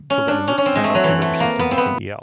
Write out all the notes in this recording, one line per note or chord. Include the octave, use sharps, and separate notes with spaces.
C#4
D4
C#4
C#4
C4
G#3
A3
F#3
E3
A3
A#3
B3
C4
B3